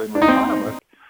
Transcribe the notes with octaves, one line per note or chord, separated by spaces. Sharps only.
D4
D#4
C4